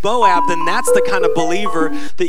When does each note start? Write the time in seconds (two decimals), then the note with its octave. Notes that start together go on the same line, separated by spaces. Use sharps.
0.22 B5
0.35 D4
0.61 C6
0.87 B4
1.21 A4
1.39 F5
1.66 C#6
1.80 D4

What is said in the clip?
Boaz, then that's the kind of believer that